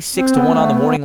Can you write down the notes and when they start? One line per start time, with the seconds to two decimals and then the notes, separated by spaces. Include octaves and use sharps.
0.16 C4
0.35 B3
0.54 A3
0.73 B3